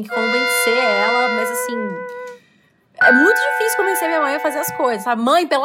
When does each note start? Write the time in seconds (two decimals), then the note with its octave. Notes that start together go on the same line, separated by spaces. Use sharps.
0.11 B4 F5
3.01 B4 F#5 A5 F#6 G6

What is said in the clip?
que convencer ela, mas assim, é muito difícil convencer minha mãe a fazer as coisas? Mãe, pelo